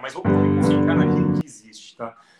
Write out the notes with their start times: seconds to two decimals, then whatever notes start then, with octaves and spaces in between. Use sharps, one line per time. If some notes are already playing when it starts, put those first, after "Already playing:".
0.25 G2 D3 G3 B3
0.60 G2 D3 G3 B3
0.95 F2 D3 F#3 A#3